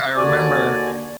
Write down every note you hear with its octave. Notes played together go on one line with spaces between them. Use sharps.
D#2 D3 F#4 D5 G#5